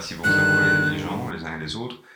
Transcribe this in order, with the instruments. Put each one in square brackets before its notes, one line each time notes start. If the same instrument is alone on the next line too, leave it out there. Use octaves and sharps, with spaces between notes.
[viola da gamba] G2 D3 D#3 [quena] F#6